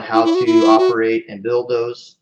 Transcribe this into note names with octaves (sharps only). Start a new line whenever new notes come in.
E4
E4
F#4
E4
F#4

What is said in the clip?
how to operate and build those.